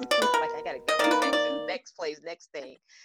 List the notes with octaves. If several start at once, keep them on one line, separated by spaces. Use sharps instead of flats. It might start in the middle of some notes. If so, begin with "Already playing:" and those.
Already playing: B2
D5
B4
A#4
D#5
D#3 A#3 D5
B4
D5
D5